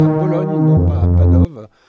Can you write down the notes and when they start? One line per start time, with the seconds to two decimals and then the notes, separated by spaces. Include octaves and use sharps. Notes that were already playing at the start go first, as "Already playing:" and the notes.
Already playing: D#3
0.77 F2
1.02 F2